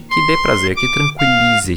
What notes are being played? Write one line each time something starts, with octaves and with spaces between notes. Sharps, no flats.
C6
D6
F5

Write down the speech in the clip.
que dê prazer, que tranquilize,